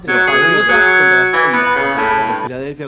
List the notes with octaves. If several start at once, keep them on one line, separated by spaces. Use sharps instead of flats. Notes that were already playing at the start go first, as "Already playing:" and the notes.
F#3
G#4
F#3
E3
B3
C#3
A2
G2